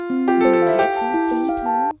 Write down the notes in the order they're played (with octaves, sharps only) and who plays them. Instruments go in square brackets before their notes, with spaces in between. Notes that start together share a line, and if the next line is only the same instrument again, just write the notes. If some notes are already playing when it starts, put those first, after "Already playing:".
Already playing: [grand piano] F4
[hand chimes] C4
[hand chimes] F4 [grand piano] G4
[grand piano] A4
[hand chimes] C5
[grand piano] A4
[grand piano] E4 [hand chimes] F5
[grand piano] G4 [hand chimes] F5
[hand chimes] A5
E4
B4
F5
A5